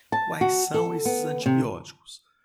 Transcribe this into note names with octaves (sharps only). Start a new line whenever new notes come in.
A5
F#4
A4
B3
C3